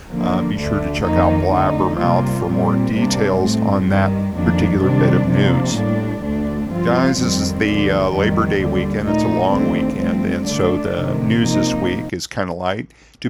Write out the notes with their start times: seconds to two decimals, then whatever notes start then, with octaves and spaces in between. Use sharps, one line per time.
0.10 D3 F3 A#3
0.58 D2 D3 A3
1.04 F2 D#3 A#3 D#4
1.52 D3 A3 D#4
1.99 C3 G3 A#3 F4
2.46 A#2 G3 C4
2.93 C3 G3 A#3 D4
3.40 A2 A3 C4
3.87 G2 D#3 G3
4.34 F2 D#3 A#3 D4
4.81 C3 D#3 G3 D4
5.28 C3 F3 A#3 D4
5.75 A2 G3 D4
6.22 D2 D3 A3 D4
6.69 G2 F3 C4 F4
7.17 F2 D#3 G3 C4
7.64 D2 D3 F3
8.11 F2 D#3 G3
8.58 D#2 D3 G3
9.04 A#2 A3 D#4
9.51 D#2 D3 A3 C4
9.99 G2 F3 A3 C4
10.46 D3 A3 D4
10.93 C3 D#3 A3
11.41 C3 F3 A#3 D#4